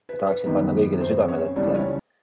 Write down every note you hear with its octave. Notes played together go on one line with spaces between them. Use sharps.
B4
B4
F#2 D#3 G3 B3 D#4
C4 C5
C#4 C#5
C#2 C#3 E3 G3 D4 D5
C#4 C#5